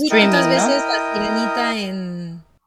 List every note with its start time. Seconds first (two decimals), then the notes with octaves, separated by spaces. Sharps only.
0.11 E4 A#4 D#5 G5 D#6